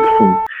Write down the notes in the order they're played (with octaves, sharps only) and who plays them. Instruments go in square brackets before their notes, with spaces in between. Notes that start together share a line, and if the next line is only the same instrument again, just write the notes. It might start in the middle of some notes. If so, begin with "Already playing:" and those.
Already playing: [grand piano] A4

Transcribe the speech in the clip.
profundo.